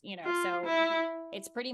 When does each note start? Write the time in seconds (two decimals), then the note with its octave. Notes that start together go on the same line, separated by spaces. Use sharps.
0.24 F4
0.65 E4